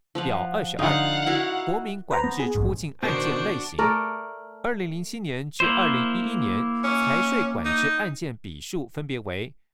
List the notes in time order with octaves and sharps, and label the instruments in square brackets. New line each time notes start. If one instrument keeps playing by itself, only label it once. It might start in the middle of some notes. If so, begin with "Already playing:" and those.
[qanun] F3 F5 F#5
[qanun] D3 [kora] D#4 F4 [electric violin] F5 F#5
[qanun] E4 F#4 A#4
[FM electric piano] B4 C5 A#5
[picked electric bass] B3
[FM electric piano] G#4
[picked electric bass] A#1 G#2
[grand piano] B2 D#3 [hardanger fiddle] D4 F#4 [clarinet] C5
[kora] A3 A#4 D5
[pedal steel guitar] A#3 E4 C5
[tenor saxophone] C#4
D#4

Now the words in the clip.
表二十二，国民管制出境案件类型。二零零七年至二零一一年财税管制案件笔数分别为